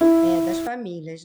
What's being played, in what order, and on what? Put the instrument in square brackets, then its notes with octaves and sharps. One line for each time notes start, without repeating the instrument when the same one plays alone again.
[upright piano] E4